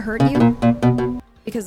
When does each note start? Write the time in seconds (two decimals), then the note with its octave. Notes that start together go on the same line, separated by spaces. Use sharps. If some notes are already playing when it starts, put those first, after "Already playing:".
0.20 C#3
0.35 B2
0.40 A#2
0.62 A#2
0.82 B2
0.98 B2